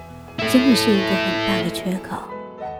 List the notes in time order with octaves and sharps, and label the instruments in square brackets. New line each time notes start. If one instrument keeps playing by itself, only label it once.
[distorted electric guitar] E4 A4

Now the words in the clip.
真的是一个很大的缺口。